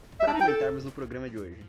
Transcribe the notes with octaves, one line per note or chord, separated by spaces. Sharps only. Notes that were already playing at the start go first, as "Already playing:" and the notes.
E5
D4
D#4
G5
A4